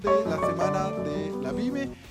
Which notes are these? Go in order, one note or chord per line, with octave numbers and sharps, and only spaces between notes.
A3 C#5 C#6
F#2
C#6
F#2 D5 D6
D3 D5 D6
A3
F#2
G3
B3
E2
B2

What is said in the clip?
de la semana de la pyme.